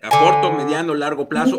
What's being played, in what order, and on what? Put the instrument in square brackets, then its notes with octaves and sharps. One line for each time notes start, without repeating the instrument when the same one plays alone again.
[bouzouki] D3 G#5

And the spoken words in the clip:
¿A corto, mediano, largo plazo?